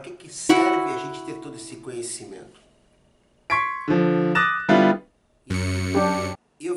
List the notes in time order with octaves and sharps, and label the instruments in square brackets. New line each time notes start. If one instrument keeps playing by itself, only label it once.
[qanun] E4 F#4 F#5
[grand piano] C6 C#6 G#6 B6 D7
D3 F3
D6 D#6 F#6 A6 A#6 E7
D3 G3 B3 E4 F4
[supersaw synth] F#2 C#7
[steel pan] D4 G4